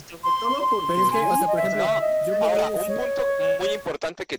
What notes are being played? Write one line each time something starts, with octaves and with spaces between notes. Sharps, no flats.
C6
C6
G#5
D#5
E5
D#5
C#5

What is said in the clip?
Sobre todo porque. Pero es que, o sea, por ejemplo, No, yo Ahora, un punto muy importante que